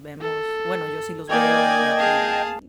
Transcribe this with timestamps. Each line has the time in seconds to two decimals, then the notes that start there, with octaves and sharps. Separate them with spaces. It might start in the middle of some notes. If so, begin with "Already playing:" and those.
0.21 A4
1.30 A#3 D5 D#5 G5 G#5 G#6
1.98 G#4 F5 A5